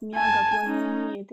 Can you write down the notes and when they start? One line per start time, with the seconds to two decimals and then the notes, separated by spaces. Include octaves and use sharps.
0.15 G#5 A5
0.67 C#4 D#4